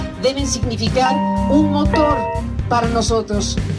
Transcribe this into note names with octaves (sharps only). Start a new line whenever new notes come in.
G3 A#5
A#4 E5 A#5